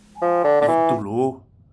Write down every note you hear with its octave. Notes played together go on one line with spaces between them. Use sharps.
F3
D3
D3
E3